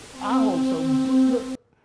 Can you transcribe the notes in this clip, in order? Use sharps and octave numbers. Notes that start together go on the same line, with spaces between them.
C4